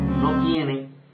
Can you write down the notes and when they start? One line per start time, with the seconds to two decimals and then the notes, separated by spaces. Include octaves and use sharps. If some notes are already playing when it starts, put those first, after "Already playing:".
Already playing: D2 C#3 F#3
0.10 C4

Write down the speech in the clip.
no tiene